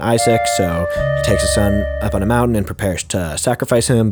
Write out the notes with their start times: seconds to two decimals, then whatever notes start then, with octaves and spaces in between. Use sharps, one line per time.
0.17 D5 F5
0.96 C#2 C#3 D#5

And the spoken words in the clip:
Isaac, so he takes his son up on a mountain and prepares to sacrifice him.